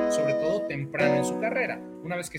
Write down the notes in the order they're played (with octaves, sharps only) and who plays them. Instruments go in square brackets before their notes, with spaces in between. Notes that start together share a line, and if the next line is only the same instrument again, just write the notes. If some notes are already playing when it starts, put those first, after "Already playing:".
Already playing: [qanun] G#3 B3 E4 [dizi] D#5
[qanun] F#3 B3 D#4 [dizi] D5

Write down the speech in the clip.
sobre todo temprano en su carrera. Una vez que